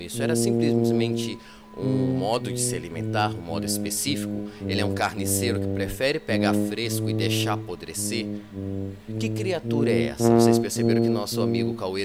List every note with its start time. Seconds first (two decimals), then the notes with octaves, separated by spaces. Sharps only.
0.14 A#2
1.82 C3
2.38 B2
2.94 A2
3.49 G#2
4.06 G#2
4.61 G2
5.17 G2
6.29 G#2
6.84 A2
7.97 G#2
8.52 G2
9.08 A2
9.64 A#2
10.20 A#2
10.76 A#2
11.32 A#2